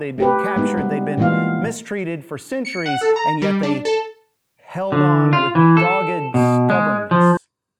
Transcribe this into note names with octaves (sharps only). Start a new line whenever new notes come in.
A3 G4 B4
G#3 B3 D#4
G3
A#2 E3 G#3 B3 F4 F5
C#7
F#5
A4
A#5
G3
D4
A4
D3
F4
E3
A4
B2
G#3
F3